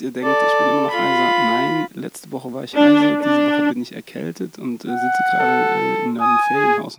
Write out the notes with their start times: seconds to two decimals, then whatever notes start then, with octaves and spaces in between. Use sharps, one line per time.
0.22 A4 D5
0.91 F4 B5
2.75 D4
3.21 D4
4.89 F#5
5.40 A4
6.20 G#5 D#6
6.55 G#4